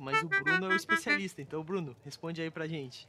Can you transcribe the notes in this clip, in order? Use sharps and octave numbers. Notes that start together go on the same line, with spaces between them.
A4
G4
G4
F#4
E4
E4
D4